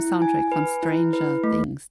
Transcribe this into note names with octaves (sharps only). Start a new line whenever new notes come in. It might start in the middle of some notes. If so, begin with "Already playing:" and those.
Already playing: E4
G#5
B4
E4
B4
A3